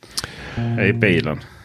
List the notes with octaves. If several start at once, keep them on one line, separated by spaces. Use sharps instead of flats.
A#2